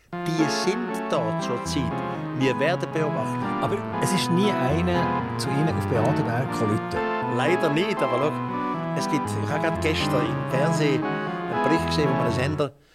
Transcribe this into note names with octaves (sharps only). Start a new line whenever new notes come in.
F3
A3 C#4 F4 G#4
F#3
A3 C#4
E3
G3 C4
E2
C3 F3 G#3 C#4
D#3
G#3 B3
C#3
E3 G#3
B2
G3 A#3 D4 F4
A2
F3 G#3 B3
B2
F#3 B3 E4
F2
C3 F3 G#3 B3
A#2
F3 G#3
G2
D#3 F#3 A3
A#2
F3 A#3 D4
F3
A3 C4 F4 A4
B2
G#3 C#4 E4 G#4
A3
C4 E4 G4 C5
B2
F#3 B3 D4
E3
G3 B3
G#2
E3 G#3
F2
D3 G3 C4 D#4
C#3
E3 G#3
D#3
G#3 C#4 F#4
F3
G#3 B3 E4 G#4
E2
C#3 E3 A3 C#4
F#2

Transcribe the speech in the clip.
Die sind da zur Zeit. Wir werden beobachten. Aber es ist nie einer zu Ihnen auf Beatenberg gekommen. Leider nicht, aber schau, es gibt, ich habe gerade gestern im Fernsehen einen Bericht gesehen von einem Sender,